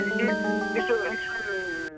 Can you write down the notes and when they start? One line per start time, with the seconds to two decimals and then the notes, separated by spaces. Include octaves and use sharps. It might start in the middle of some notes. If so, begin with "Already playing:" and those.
Already playing: G3 G#3 F#6
0.11 A3
0.28 D#4 G6
0.44 G#4
0.61 G4
0.79 F#4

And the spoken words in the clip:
Es decir, eso es